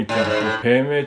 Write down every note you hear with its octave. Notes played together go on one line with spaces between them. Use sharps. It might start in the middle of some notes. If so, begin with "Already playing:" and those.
A2
G#2
A2